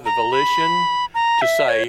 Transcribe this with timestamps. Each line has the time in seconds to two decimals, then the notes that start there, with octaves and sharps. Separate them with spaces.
0.06 A#5
0.32 B5
1.14 A#5
1.42 E5
1.69 C#5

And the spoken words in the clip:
the volition to say,